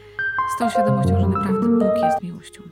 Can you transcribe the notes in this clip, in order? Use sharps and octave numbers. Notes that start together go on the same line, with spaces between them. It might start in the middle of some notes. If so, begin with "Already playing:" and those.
G6
C6
F5
C5
C3
F#2
G3
E6
A4
A#3
D#5
G5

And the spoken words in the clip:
z tą świadomością, że naprawdę Bóg jest miłością.